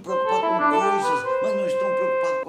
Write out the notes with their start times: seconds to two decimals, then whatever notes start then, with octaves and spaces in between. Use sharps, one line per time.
0.09 C5
0.26 A4
0.43 E4
0.59 D4
0.72 A4
0.81 G4
1.03 B4
1.26 C5